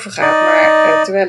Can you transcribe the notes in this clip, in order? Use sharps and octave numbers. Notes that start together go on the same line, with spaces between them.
D#4 D5 D#5